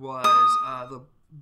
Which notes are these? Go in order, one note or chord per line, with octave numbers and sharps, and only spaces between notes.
D#6